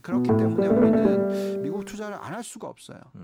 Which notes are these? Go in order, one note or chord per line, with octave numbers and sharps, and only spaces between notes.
B2
A2
G3
A3
B3
A3
A3
G3